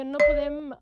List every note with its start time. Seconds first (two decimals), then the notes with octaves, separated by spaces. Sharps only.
0.20 D5